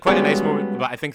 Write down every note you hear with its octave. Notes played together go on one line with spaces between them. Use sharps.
G3 G#3 B3 C#4 F#4 G4